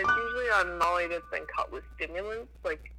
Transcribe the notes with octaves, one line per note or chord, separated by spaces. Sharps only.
D6 F#6